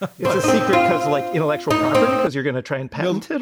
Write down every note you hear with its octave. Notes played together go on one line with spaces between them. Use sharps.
C4
D#4
C4
F4
D#4
C4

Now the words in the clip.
it's a secret because like intellectual property because you're going to try and patent it